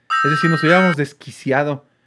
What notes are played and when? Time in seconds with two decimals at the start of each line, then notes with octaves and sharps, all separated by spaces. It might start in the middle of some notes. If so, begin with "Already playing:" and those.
0.10 D#6 E6 G6 A#6
0.42 D#6 A#6
0.66 E6 F6 G6 A6 C#7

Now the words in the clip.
Es decir, nos hubiéramos desquiciado.